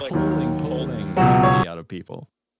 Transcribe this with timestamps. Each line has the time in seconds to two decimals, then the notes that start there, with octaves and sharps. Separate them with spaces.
0.13 D#2 D#3 F#3
1.16 C#2 B2 F#3 F#4
1.43 C#5